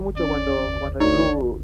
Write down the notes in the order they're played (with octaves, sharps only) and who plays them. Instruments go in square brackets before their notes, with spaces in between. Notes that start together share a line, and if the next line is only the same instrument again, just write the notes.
[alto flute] C#4 [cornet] D5
[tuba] D2 [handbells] D#4 [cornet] C#5 [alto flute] D5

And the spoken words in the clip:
mucho cuando, cuando el club